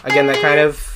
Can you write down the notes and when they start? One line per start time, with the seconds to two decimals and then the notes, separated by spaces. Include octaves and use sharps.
0.10 G#4
0.34 G#4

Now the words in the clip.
Again, that kind of